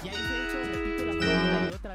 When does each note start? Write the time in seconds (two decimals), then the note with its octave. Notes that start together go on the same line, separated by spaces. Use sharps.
0.12 E4 G#4 F#5 A#5
1.20 F#2 F3 G5 F#6 A#6 E7